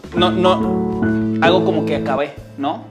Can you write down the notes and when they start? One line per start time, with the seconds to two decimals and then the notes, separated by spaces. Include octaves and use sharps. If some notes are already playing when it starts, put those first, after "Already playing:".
0.17 A2 F#6
0.46 B5
0.60 F#3 A3
1.02 A2 F#6
1.45 E3 A3